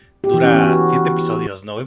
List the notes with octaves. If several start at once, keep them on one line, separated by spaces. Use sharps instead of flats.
G4
E3
C#4
B3
F#4